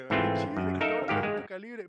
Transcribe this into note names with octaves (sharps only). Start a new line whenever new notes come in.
G#2 E3 A3 C4 F4
F#2
D#4 A4 A#4 E5 F5
G#2 D#3 G4 F5
G#3